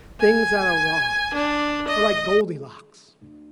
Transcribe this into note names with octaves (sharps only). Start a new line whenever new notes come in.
G#5
D4
D#5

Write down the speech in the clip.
things that are wrong. We're like Goldilocks.